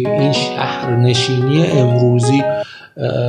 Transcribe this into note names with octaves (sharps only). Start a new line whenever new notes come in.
G#3
F#3
B3
C#4
F#4
G4
G4
C#5
G#3
F5
G#4
D#4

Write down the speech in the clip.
این شهر نشینی امروزی